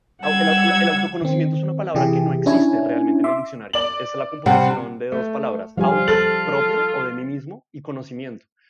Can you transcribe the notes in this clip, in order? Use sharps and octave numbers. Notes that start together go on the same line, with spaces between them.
G3 F#5 E6 G#6
D#3 C4
C3 E3 E4 G4 G#4
C#4 D4 E4 C#5 G#5
E5 C6 D6
D5 F#7
C3 G3 F#5
A3
F3 G3 F4 G4 F5 G#5
A4 F6 A6 F#7